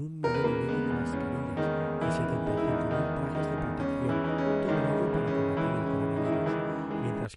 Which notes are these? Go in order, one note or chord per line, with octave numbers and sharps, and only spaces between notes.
E2 A#4
B4
C#3 A#3 A#4
G#3 B3
E2
E2 C#4
C#3
D#3 G#3 D#4
E2
E2 E3 E4
C#3
G#3 D#4
E4
E2 D#3 D#4
E2 D#3 D#4
C#3
D#3 G#3 D#4
E2
C#2 C#4
C#3
E3 E4
E3 D#4
C#4
G#3
C#2 D#3 D#4
C#3
E3
C#4
G#3
C#2 E3 E4
C#3
C#4
E3
D#4
G#3 E4
D#3 D#4
C#2 E3 E4
C#3
E3 G#3 G#4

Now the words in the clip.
un millón y medio de mascarillas y 75.000 trajes de protección, todo ello para combatir el coronavirus, mientras